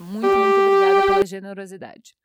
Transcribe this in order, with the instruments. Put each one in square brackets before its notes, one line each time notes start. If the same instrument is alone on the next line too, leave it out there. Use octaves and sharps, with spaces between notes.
[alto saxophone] G4